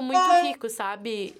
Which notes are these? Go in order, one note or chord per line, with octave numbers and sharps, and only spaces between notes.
F#4
F4